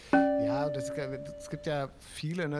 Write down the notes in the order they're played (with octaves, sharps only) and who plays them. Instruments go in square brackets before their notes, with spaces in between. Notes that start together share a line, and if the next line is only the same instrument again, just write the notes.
[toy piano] C#4 [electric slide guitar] D5